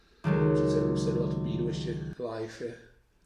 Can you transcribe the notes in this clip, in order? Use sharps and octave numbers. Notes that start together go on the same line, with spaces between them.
C#2 D#3 F#3 G#3